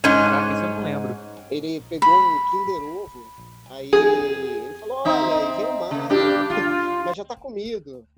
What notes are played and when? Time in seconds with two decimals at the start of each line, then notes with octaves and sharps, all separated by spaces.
0.04 G#2 C#4
2.02 B5
3.93 G#4
5.05 C4 D#4 E5
5.91 C#3
6.10 G2 D4 G4
6.50 F4